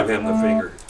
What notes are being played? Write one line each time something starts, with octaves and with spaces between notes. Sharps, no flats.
A3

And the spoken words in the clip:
give him the finger.